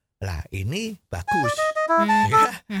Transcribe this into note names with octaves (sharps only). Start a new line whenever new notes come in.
G#5
D5
D#5
D#5
E4
A5
A4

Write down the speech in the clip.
lah ini bagus ya